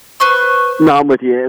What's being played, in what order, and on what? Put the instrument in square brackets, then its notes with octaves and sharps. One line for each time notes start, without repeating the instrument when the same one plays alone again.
[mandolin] B4 C5 C#6 E6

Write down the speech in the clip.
No, I'm with you.